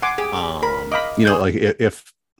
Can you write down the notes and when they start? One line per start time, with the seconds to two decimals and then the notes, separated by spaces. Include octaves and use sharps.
0.02 F#5 G#5 C6 D6
0.18 G4 G#4
0.63 A#4 B5
0.92 D#5 F5 B5 D6
1.25 G#4 G6